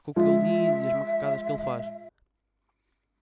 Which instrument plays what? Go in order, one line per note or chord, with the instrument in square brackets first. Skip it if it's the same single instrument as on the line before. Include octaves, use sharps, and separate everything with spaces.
[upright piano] F3 G#3 F4 [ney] E5